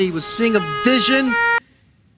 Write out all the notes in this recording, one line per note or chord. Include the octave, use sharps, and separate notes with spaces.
G#4
G#4
A#4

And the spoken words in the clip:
he was seeing a vision.